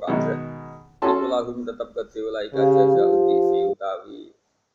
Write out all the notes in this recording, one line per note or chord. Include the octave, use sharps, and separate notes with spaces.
B2 D#3 G#3 D#4
C#4 F#4 A4 A5 C6
C#3 G4 F5
F3